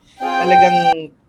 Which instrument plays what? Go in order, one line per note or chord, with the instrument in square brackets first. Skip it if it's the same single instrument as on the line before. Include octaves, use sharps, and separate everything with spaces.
[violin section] C4 F4 G#4 G5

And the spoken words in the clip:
talagang